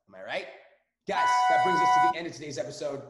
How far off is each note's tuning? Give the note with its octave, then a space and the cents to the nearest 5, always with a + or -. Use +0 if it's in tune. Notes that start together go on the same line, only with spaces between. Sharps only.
F#5 +0 B5 +0